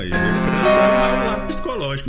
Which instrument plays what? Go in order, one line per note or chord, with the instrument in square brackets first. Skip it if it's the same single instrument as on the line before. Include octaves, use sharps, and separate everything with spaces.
[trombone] C3 [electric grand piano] F3 G#6 [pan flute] G#3
[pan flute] G3 [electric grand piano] F#4 D#5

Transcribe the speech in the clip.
aí ele cansa só o maior lado psicológico,